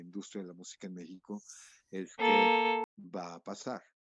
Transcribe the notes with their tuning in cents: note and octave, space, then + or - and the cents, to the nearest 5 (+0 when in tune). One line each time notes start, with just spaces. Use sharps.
A#3 +0 A4 +0